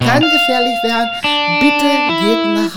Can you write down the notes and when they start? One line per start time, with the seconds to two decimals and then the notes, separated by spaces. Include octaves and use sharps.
0.01 B2
0.23 F5
1.24 D4
2.09 E4